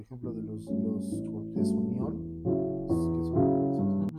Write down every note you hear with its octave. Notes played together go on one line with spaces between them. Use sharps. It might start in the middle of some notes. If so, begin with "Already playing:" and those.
A1
G2 F#3 A3 C#4
A1
G2 F#3 A3 C#4
E2
C#3 F#3 C#4 E4
E2
C#3 F#3 C#4 E4
G2